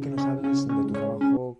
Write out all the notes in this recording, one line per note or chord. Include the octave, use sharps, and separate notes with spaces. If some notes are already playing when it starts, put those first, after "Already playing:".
Already playing: C#3
C#4
C#3
C#4
C#4
G#3
C#4
C#4